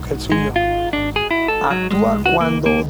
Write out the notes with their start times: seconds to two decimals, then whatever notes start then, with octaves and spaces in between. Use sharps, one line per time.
0.32 G#3
0.56 F4
0.93 D4
1.16 G#4
1.31 E4
1.48 A4
1.71 F#3
1.91 G#3
2.26 F#4
2.41 A#3
2.66 A#3